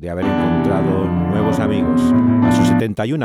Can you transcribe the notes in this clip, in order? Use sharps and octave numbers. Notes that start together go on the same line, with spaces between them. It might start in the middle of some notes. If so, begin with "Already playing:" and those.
E2 D4
E3
C3
E2
F2
F3
D3
F2
D4
E2 C#4
E2
B2 C4
B2
A2
A2
F3 D4
F3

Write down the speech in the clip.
de haber encontrado nuevos amigos. A sus 71